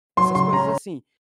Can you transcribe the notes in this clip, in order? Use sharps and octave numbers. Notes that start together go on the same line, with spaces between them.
F#3 C6
C#3 C6
C#4 A#5